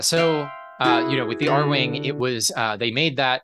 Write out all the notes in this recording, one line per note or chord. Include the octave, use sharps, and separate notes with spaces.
E5 F5 G5 C6
E4 F#4 G#4 B4
D3 F#4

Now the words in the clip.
So uh, you know, with the Arwing, it was uh, they made that.